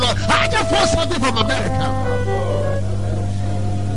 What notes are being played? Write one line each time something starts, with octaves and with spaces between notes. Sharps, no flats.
E5
E5
C4
E5
C4
B4
G4
D5
C#5